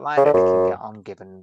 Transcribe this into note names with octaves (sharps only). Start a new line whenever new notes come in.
C#3
D3
F#2